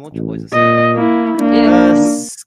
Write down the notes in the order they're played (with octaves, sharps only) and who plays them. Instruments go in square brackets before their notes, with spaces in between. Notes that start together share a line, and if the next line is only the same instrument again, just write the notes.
[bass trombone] A1
[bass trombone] A#2 [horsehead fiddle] D#5
[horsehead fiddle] A#3 E4
[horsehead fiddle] A#3 [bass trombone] D4